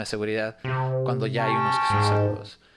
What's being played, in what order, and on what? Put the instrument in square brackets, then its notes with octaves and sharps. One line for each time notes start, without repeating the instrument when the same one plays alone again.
[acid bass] C3
[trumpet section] C#4 G5 A5
[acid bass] G#2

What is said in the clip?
de seguridad cuando ya hay unos que son seguros.